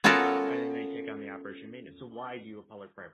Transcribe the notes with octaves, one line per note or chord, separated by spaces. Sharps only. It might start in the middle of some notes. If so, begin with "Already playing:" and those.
B3 C#4 F4 F#4 A4 A#4